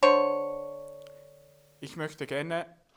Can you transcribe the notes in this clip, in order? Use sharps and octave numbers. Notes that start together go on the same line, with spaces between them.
D3 C5 C#5